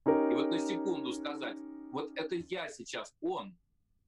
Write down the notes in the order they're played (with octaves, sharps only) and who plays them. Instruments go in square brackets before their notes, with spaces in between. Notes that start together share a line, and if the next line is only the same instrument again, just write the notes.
[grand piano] C#4 D#4 G4 A#4